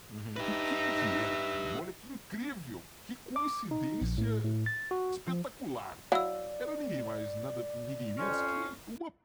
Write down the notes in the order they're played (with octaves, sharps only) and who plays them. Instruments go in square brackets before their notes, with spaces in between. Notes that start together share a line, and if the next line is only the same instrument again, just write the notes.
[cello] D#4 [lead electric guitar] G4 B4 [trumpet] E5
[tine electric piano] D6
D#4
A#1
A2
A2
A6
F#4
F3
[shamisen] F#3 E4 [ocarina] D5 [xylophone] F5 E6
[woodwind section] F2 C#4 C5